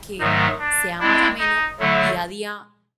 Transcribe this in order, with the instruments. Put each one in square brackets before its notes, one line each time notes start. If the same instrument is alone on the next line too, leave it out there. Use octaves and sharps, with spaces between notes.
[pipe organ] G#2 D#3 F#3 A3 [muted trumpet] D#4
[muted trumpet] D4
[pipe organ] G#3 C4 E4 [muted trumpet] D4
[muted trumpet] D#4
[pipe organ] D3 F#3 A3 [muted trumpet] E4